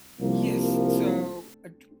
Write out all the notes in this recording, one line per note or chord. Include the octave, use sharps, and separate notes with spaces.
C2 F3 A#3